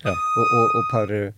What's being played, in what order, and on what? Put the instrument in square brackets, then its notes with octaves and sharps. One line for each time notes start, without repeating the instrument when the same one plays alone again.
[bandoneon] D#6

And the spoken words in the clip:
Ja. Og, og, og par,